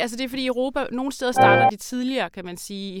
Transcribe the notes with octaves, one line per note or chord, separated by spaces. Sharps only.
A#2 G3 C4 G5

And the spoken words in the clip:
Altså, det er fordi i Europa, nogle steder starter de tidligere, kan man sige, i